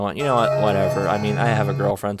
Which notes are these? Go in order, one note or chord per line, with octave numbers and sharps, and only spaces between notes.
C#3 E5
E5
D#5
C#2
D#5
E3
A5
G#5
C#2 F#5
G#5
E3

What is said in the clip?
went, you know what, whatever. I mean, I have a girlfriend,